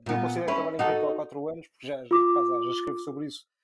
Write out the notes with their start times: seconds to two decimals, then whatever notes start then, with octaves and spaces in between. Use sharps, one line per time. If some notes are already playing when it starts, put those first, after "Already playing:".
0.06 A#2 B3
0.48 C#4 E4 B4
0.79 D#4 F#4 A4
2.11 F4 D6